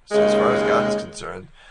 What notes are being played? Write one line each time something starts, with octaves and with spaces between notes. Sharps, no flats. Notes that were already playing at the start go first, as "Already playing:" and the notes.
D#2 C#3 G#3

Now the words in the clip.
So as far as God is concerned,